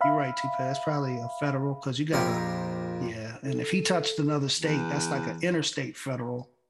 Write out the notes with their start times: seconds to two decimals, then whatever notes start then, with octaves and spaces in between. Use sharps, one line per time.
0.01 E5 F5 B5
2.13 A#1 F2 G4 A#4 C6
3.44 A4
4.59 E2 E3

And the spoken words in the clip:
You're right, T. That's probably a federal because you gotta, yeah. And if he touched another state, that's like an interstate federal.